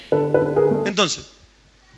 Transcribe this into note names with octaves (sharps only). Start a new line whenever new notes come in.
D3 A4 B4
A4 B4
D3
G#4 A#4
A3